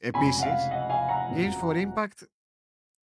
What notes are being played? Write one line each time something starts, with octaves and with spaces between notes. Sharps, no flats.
F1 F2 C#3 G#3 G#5 B5
F#5
F5
D#5 F#5
F5 G#5
F#5 A#5
F#1 F2 C#3 F#3